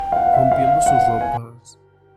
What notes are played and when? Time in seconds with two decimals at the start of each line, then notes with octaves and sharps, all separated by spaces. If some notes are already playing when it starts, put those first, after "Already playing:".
Already playing: G5
0.12 F5
0.16 F#5
0.34 E5
0.52 F5
0.86 F#5
1.21 G#5